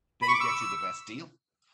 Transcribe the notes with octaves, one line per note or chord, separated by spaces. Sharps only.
B5
C#6
D6
E6